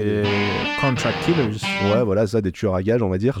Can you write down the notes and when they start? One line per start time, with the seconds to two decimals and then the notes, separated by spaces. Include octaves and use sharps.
0.25 G#3 B3
0.65 D4
0.96 F2 D#3
1.63 G3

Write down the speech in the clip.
Des euh, contract killers. Ouais, voilà, ça, des tueurs à gages, on va dire.